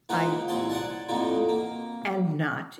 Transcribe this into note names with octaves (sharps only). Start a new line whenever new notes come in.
C#2 F3 A#3 D#4 C5 F#5
C2 A#2 F#3 G#3 A5 C6
D5 F#5 G#5 A5
F2 A2 F#3 A#3 D#4
A#3